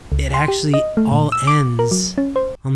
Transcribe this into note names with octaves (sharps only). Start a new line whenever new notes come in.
C#2
C6
G4
D#5
A3
A#2
E6
D6
A#4
F#3
C#4
C5